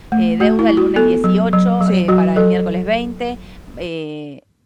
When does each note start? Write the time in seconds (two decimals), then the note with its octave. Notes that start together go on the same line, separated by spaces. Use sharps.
0.12 A3
0.40 A3 F#4
0.59 E4
0.69 E4
0.77 F#4
0.96 B3 A4
1.24 F#3
1.53 F#3
1.80 F#3
2.08 F#3 F#4
2.36 F#3 A4